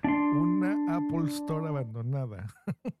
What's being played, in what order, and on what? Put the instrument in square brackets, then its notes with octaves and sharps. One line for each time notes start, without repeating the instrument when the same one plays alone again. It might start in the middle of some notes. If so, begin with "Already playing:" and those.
[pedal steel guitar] D4 C6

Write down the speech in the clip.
una Apple Store abandonada.